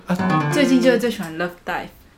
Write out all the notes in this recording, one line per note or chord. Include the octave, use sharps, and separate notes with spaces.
F#2
D#3
D3
F3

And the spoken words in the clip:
啊。最近就是最喜欢 Love Dive，